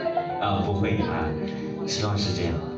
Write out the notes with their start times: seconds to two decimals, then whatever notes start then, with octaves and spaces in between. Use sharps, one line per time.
0.05 E5
0.17 F5
0.29 F#5
0.42 D#2 G5
0.62 G3
0.81 D#3
1.01 A#3
1.21 A#3
1.41 G3
1.61 D#3
1.80 G3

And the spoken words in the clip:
啊，不会啊，希望是这样